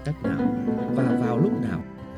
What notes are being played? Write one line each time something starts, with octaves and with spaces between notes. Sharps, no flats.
A2 C#4
B3
A2
B2 A3
B3
B2 B3
C#4
B2 B3
A3
B2
B3
A2